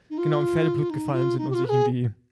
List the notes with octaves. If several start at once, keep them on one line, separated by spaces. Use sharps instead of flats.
D#4
F4
D#4
F4
D#4
G4
F4
B4
G#4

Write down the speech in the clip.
genau, in Pferdeblut gefallen sind und sich irgendwie